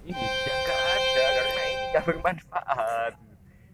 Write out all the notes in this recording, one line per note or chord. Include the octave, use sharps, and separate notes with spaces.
C5 G5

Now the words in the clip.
ini ya nggak ada karena ini nggak bermanfaat.